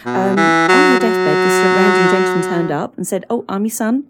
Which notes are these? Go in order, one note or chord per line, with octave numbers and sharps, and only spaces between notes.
B2
E3
F#3
F#3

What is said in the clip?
Um, on her deathbed, this random gentleman turned up and said, "Oh, I'm your son.